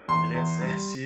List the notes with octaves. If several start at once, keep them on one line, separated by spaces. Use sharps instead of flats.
E2 C6
E2
G3